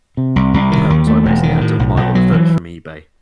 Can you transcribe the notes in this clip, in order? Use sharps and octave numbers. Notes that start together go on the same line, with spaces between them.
C3
C2
C2
D#3
D#2
A3
E1
D#3
A2
B1
B1
F#3
E3